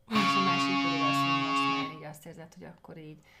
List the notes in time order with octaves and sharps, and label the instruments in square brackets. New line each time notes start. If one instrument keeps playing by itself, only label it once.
[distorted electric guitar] C#3 [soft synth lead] C#6